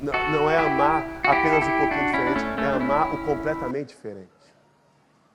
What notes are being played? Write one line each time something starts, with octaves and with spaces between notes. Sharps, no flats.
F#4 A4
E4 G4
F#4
E4 G4
A4
E4 G4
D4 F#4
C#4 E4
D4
A3 C#4
A3 C#4
D4
C#4 E4